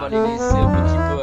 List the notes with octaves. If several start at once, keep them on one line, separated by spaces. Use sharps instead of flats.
A3
A#3
B3
G2 C4
F#2 D4
F2
E2 D#4
E4